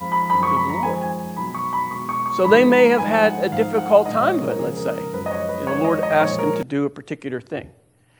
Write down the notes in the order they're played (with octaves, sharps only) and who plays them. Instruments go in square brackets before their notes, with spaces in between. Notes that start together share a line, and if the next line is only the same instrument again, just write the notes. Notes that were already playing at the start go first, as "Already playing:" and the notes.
Already playing: [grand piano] F2 F3 G#3 F5 B5
B5
F#2 F3 G#3 B5
C#6
B5
A#5
F2 F3 G#3 G#5
G#5
B2 F#3 B5
C#6
B5
B2 G#3 C#6
C#6
C#6
G#2 F3 G#3 B5
A#5
G#2 F3 G#3 G#5
F#5
G#2 F3 G#3 F5
F#5
A#2 F3 G#3 D#5
C#5
A#4
A#4
F2 C#3 G#3 G#4
A#4
A#4
F#2 F3 G#3 B4
D#5
C#5
B4
F2 D#3 G#3 C#5
D#5
D#5
A#2 F3 G#3 C#5
A#4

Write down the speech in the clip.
to the Lord. So they may have had a difficult time of it, let's say. The Lord asked them to do a particular thing.